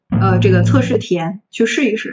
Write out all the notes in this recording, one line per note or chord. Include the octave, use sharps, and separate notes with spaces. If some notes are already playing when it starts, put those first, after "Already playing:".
A2 F3 A#3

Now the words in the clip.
呃这个测试田去试一试。